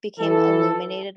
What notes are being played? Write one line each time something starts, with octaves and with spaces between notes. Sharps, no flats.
E3 A4